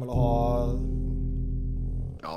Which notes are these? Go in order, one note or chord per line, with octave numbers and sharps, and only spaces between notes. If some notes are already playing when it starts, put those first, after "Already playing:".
E1 C3